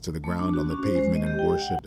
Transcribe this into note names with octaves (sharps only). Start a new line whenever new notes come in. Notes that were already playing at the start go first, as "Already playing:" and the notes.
A3
D4
F#4
C#4
C5
G#3
D#5
G4
G5
F#5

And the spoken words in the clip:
to the ground on the pavement and worshipped